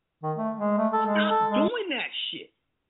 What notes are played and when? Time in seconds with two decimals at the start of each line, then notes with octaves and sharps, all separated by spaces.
0.23 D#3
0.37 A3
0.57 G#3
0.78 A3
0.93 A4
1.06 G#3
1.28 A4
1.50 G#3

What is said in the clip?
Right. Stop doing that shit.